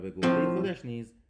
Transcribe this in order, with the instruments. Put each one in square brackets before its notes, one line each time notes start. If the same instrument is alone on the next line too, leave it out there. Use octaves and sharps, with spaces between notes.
[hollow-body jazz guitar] A2 F3 C4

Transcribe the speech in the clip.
به گفته خودش نیز